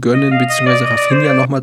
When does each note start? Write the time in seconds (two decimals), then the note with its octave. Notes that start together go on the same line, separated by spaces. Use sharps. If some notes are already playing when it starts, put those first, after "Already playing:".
0.14 D#5
0.31 F5
0.49 D#5
0.66 D5
0.84 D#5
0.98 D5
1.11 C5
1.25 D5